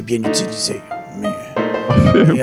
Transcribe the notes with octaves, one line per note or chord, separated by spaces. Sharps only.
D3 A3 D#4
F5
D#5
A#2 A3 D#4 C5
C5
D5
D#5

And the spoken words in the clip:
bien utilisé. Mais, Parfait. Et,